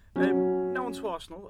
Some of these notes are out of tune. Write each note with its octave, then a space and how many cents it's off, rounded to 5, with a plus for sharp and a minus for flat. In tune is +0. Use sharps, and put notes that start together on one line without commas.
F#3 +0 C#4 +0